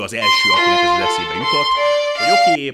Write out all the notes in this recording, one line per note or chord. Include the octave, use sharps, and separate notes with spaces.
C6
F4
A4
C6
D5
F5